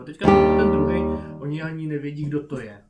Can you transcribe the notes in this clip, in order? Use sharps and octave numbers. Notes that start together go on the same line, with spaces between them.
D#2 G3 D4 G4